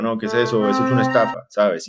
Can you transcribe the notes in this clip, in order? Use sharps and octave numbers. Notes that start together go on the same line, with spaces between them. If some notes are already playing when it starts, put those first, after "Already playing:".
A3
C4
A#5